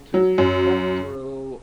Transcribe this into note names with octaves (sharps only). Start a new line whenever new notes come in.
F#3
F#2